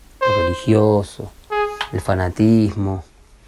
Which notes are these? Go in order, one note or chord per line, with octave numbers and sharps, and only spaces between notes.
C5
G#4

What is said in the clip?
lo religioso, el fanatismo,